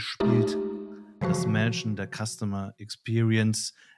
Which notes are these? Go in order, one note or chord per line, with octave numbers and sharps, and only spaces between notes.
G#3 A3 D#4 F4 G4
C#3 E3 F3 F#4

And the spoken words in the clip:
spielt das Managen der Customer Experience